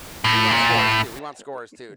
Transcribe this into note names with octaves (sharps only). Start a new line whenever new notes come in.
A2
A#2
A2